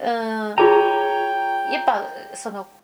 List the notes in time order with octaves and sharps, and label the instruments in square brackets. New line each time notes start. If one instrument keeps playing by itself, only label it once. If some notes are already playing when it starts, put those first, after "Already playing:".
[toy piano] F4 G#4 A5 [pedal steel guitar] C#5 A#5 [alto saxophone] G5